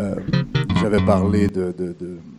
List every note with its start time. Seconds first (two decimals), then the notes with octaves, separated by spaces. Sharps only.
0.28 D#3
0.33 C#3 F3
0.55 C3 D#3
0.69 F#2
0.75 F2
0.98 F#2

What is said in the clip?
j'avais parlé de,